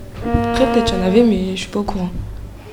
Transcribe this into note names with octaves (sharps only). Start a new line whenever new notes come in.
A#3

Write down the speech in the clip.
Après, peut-être y en avait, mais je suis pas au courant.